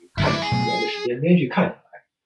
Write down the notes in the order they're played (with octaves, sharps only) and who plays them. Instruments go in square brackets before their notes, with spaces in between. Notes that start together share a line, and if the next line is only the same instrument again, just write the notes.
[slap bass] F#1 F#2 D3 F#3 [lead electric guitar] E4
[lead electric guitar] D4
E4
G#4
[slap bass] B2 F#3 A3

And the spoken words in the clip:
看几年的时间连续看下来，